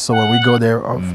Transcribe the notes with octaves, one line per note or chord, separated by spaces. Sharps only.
F#5